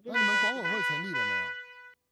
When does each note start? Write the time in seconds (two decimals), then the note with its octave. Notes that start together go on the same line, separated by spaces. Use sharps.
0.15 B4
0.65 B4
1.14 B4